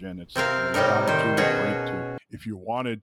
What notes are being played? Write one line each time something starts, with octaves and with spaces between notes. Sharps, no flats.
C3 C4 A#4 F5
A2 C3 G3 D#4 A#4
D#3 C5
B2 C#4 F#4 G#4